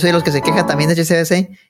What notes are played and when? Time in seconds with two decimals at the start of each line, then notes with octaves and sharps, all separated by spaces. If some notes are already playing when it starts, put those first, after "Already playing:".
0.07 F#2 A5
0.42 E3 A3 C#4 E4 B5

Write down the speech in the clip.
soy de los que se queja también de HCBC